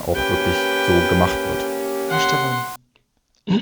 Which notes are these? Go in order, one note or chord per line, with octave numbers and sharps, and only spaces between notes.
A#3 C#4 G4 B4 G5
F#5 C6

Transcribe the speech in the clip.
auch wirklich so gemacht wird. Oh, Stefan.